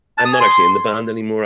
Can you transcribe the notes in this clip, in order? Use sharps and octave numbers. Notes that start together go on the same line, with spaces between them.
A5
D#6
G#5
C6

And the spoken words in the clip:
I'm not actually in the band anymore.